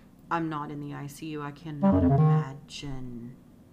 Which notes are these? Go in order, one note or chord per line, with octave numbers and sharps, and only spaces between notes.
G3
F#2
F2
C#3
D#3